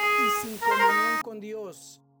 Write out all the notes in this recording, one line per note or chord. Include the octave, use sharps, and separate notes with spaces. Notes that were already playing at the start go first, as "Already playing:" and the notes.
Already playing: G#4
A#4
C5
A#4
D#4